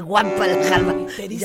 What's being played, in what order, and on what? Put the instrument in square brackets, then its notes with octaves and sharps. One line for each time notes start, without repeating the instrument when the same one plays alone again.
[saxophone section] G2 D4 [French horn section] G3 C#4 F#4